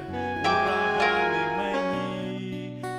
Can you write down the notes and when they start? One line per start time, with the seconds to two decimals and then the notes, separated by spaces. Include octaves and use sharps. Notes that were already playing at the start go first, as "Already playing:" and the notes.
0.13 B3 G#5
0.44 G#3 E5 G5 D6
1.00 F4 A#4
1.73 C#4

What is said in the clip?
урагани мені